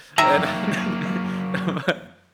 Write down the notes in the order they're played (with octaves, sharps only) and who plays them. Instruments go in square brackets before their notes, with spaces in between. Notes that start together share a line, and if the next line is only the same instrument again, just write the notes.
[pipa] D#3 E5 A#5 [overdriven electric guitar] F#3 A#3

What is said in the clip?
Äh, da, da